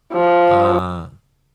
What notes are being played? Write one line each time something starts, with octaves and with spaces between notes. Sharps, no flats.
F3